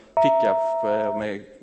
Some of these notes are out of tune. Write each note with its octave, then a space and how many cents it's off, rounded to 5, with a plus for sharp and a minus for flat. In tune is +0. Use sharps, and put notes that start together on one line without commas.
E5 +0 A#5 +0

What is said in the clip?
pickup eh, med